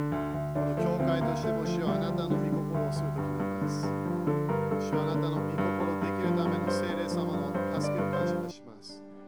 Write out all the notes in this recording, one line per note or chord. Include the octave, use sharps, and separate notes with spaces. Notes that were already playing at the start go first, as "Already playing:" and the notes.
Already playing: D3
D2
D2
D2 D4
F3 A3
D2 C4
D2 A#3
D2 A3
F3
D2 G3
F3
D3 G3
D3
D2
D2
G2
G2
D3
G2
F3
D3 A4
G2 A#4
G2 A4
D3 A#4
D3
G2
G2
G2
G2
F3
G2
G2 C5
G2
F3
G2
G2 C5
D3
D5
G2
C5
F3